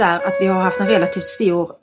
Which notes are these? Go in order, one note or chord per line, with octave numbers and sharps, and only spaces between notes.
C#5
C#5
B4
C#5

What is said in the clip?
är att vi har haft en relativt stor